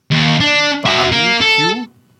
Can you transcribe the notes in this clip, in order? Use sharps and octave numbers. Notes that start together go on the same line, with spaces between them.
D#2
D4
F#4 E5
A#3 A#4
A4